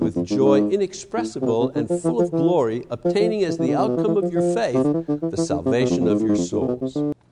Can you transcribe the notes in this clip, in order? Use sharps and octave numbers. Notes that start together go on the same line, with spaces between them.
E2
F2
G#2
A2
G#2
A2
C3
B2
C3
D3
F3
E3
F3
E3
F3
F3
E3
E3
D3
C3
B2
E3
E3
F3
F3
C3
D3
E3
D3
E3
E3
D3
C3
B2
F2
F2
G#2
A2
G#2
F2
G#2
C3
B2
C3
D3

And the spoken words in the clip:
with joy inexpressible and full of glory, obtaining as the outcome of your faith the salvation of your souls.